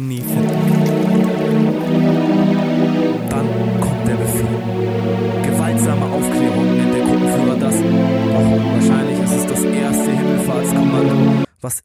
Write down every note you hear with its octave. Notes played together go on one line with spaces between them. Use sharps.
D#3 F#3 A3
E3 G3 B3 D#4
A#2 F#3 A3
A2 F#3 A#3
F#3 B3 D#4
A2 F3 A3 C4 E4
F#3 A3 D4
C#3 F3 A3 C#4